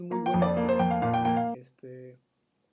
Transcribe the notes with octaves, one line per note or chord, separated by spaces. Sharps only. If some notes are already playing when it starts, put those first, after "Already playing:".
A#3 A#5
G5
F2
D5
A#3
C5
F2 G5
F5
A#2 F5
G5
A#3 G5
F5